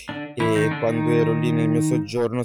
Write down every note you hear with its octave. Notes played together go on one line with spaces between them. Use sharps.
D3 D4
E3 E4
D#3 D#4
D3 D4
D#3 D#4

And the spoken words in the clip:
e quando ero lì nel mio soggiorno